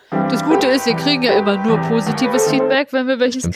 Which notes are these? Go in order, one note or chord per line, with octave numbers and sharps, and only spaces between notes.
G2 E3 G3 C4
F#1 G4 B4
E2 C3
F#1 G4 B4
E2 C3
D#2
B4
A4 C5
D#3 A3 C4
A4 C5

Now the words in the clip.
Das Gute ist, wir kriegen ja immer nur positives Feedback, wenn wir welches Stimmt.